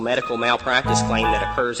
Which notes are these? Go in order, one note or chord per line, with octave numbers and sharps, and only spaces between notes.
D#6
A1 A3 B4 D#5 F#5 G#5
B4 G#5 D6 F#6 G#6 A6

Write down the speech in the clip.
medical malpractice claim that occurs